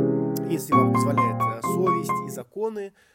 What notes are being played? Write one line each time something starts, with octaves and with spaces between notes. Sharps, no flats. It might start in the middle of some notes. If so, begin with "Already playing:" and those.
Already playing: C3 E3 G#3 C#4
A#2 G3 C4 C#6
C6
C6
C#6
C3 F3 G#3 C6
C#6
C6